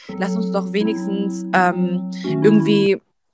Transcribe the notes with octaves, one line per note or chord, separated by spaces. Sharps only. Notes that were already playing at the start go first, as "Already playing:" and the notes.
F#3 C4 A4
F#3 C4 E4
F#3 C4
D#3 A3 C#4 F#4
E4
E4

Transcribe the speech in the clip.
lasst uns doch wenigstens ähm, irgendwie